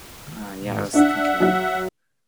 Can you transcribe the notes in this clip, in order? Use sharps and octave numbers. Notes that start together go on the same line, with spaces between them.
D4 E5 F#5
F#3